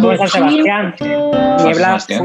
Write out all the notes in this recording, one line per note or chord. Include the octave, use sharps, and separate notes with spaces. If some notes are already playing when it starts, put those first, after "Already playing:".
C5
D4
C4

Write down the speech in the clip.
Sebastián. Niebla Sebastián.